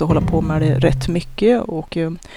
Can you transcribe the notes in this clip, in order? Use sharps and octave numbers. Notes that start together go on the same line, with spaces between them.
G#2
F#2
G#3
F3
C3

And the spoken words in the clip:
och hålla på med det rätt mycket och eh,